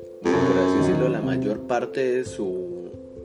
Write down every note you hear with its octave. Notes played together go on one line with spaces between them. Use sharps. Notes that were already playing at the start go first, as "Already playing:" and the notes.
F2
F#2 C3
D#3 F#3
C3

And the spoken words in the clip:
por así decirlo, la mayor parte de su